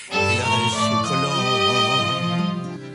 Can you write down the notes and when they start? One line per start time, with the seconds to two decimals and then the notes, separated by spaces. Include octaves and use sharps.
0.11 G2 G3 A4
0.43 A2 A3 A#4
0.74 A2 A3 D5
1.05 F3 F4 D#5
1.37 G3 G4
2.00 F3 F4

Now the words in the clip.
y la del ciclón.